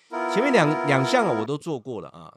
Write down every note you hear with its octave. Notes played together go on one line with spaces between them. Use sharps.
B3 E4 F4 A#4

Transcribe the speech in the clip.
前面两两项啊，我都做过了啊。